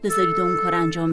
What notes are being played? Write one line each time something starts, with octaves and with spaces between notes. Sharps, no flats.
A4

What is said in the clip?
بذارید و اون کار انجام